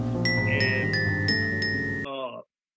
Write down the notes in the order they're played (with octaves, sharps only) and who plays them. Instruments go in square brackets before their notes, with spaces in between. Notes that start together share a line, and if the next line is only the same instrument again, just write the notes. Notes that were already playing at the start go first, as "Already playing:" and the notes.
Already playing: [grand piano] A#1 B2
F3
[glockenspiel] B6
[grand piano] G#2
[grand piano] G3 [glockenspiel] A#6
[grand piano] D#3
[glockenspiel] A6
[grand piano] G2
[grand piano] A3 [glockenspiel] A#6
[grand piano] F#3
[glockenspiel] A#6
[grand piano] C#3